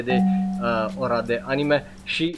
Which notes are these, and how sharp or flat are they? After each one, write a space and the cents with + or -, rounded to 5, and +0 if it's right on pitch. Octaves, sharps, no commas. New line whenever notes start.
G3 -45 F#5 -40